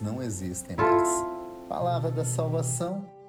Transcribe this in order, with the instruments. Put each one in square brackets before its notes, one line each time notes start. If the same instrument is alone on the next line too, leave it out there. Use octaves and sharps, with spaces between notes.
[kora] E4 F4 A4
[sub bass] B2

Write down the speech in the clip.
não existem mais. Palavra da salvação,